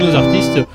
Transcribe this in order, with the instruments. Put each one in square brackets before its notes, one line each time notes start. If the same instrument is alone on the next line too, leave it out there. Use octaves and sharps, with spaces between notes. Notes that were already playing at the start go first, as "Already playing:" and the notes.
[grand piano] E3 [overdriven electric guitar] D5
[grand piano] C3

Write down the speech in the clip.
nos artistes